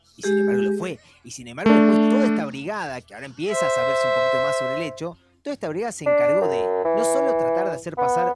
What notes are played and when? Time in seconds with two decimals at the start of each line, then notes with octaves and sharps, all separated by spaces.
0.23 G#3 G4 G#4
1.66 A3 D4
3.48 C5 E5
6.06 D4
6.41 F#2
6.85 E3
7.98 B3